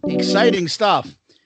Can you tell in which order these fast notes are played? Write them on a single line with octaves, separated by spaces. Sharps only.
D4 F#3 B3